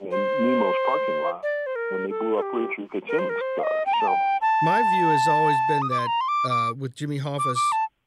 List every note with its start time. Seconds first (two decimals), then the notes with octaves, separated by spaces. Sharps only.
0.11 C5
1.43 D5
1.66 C5
1.75 A#4
2.10 A4
2.36 A4
2.42 G4
3.09 A#4
3.19 C5
3.29 A#4
3.41 C5
3.59 F5
3.63 D#5
3.86 G5
3.93 A#5
4.00 A5
4.07 G5
4.41 A5
5.82 D#6
5.90 D6
5.98 C6
6.07 A#5
6.21 C6
6.28 D6
6.50 D6
7.39 D6
7.55 D6
7.72 A5